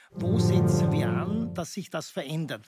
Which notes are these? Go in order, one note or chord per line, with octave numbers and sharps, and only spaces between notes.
F#2 A2 D3 F3 G3